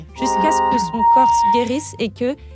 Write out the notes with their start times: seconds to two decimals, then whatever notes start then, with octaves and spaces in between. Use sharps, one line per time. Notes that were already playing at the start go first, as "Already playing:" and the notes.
0.19 G#3 C4 G4 A#5
0.95 A#5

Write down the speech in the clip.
jusqu'à ce que son corps se guérisse et que